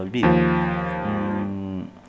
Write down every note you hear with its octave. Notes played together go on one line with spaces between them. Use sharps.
D#2 F3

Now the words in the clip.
olvido. Mm,